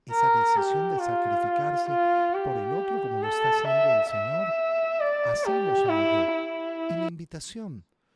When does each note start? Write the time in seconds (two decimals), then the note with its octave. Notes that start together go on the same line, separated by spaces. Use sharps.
0.11 A#4
0.56 G4
1.01 F4
1.89 F4
2.35 G4
3.23 A4
3.67 E5
4.11 E5
5.00 D5
5.45 G4
5.89 E4
6.34 E4